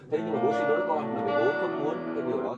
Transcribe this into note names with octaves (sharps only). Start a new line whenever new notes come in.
A2
A#3
D4
F#3
A2
A#3
D4
F#3
E2
E3
E2
C3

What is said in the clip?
Thế nhưng mà bố xin lỗi con bởi vì bố không muốn cái điều đó